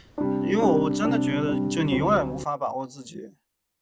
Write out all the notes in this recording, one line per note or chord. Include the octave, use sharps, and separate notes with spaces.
C3 G3 D4
C3 G3 D4
C3 G3 D4
C3 G3 D4
D2 C3 F#3 C4